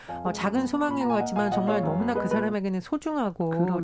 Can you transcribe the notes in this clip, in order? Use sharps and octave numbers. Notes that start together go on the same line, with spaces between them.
F2 F5 G#5
G#3
F#2
B3
B3
C#6
A#2 B5
A#2 A#5
G#5
A#3 D#5 F#5
A#2 F5 G#5
A#2 D#5 F#5
G#3 C#5 F5
F#2
B3
G#3 B4 D#5
A#2 B4